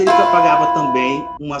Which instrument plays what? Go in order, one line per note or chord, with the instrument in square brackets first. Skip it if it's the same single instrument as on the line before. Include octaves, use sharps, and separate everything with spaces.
[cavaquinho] E4 F4 B4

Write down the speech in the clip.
ele propagava também uma